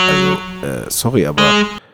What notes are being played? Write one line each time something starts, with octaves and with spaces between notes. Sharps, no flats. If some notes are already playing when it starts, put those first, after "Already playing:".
Already playing: F#3
G#3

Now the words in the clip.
Also, äh, sorry, aber